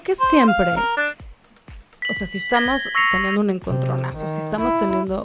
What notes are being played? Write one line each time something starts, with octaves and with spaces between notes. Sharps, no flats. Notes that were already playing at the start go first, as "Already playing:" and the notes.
C5
F5
A#4
D4
B6 F#7
G#6 A#6 G7
C#6 E6 A#6 C7 C#7 F7
C3
D#3
E4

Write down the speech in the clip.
que siempre, o sea, si estamos teniendo un encontronazo, si estamos teniendo